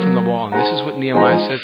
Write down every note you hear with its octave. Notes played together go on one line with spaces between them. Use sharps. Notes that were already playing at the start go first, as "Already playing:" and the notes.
Already playing: F#3 A#3
D#4 G#4 C5 F#5 A#5
F3 G#3 D#4 G#4 C5 F#5 A#5
F3 G#3